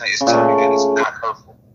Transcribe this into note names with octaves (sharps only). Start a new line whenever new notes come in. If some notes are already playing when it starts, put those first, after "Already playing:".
C#3
A#2
A3